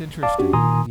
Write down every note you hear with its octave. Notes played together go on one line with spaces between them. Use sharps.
D5 F5 A5 D6
C#4 D4 F#4 G4
A#2 D#3 G#5 A#5 C6 D#6